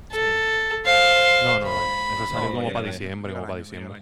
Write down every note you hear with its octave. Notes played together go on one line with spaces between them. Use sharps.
A4
C5 F5
B5